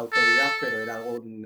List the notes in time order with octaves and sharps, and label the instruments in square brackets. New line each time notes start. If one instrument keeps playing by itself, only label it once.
[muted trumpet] A4